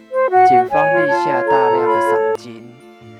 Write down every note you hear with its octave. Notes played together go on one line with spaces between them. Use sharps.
C5
F#4 F#5
F#4
C#5 G#5
F4
F4 A5
C#5
A4 A#5
F4
C#5 B5
A4